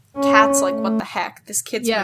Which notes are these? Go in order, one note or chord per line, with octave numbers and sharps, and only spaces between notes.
C#4
A3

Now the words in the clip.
cat's like what the heck this kid's Yeah.